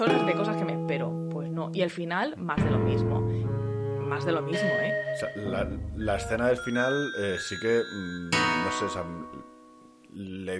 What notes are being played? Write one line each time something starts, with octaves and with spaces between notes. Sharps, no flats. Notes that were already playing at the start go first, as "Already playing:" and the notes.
E3 G#4
F1 F2 A2 D3 G3
C#3
D#5
C3 A3 B3 C4 D#5
G1 D2 C4
G#2
G#6
A#4 F5 F6
F6
G6
G#6
B3 D#4 F#4 C#5 E5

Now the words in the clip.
horas de cosas que me espero. Pues no, y al final, más de lo mismo. Más de lo mismo, ¿eh? La, la escena del final eh, sí que, mm, no sé, o sea, mm, le